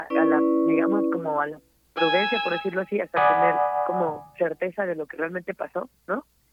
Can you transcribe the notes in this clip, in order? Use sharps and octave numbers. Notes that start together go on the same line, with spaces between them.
C#4 E4 B4 D5
G#5 E6
D5 F#5 G#5 B5 D6 D#6